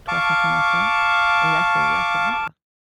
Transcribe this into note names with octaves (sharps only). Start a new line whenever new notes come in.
F5 A5 C#6 D6